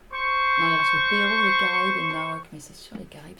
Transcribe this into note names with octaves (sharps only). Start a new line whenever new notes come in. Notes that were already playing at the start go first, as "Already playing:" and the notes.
C5 C#6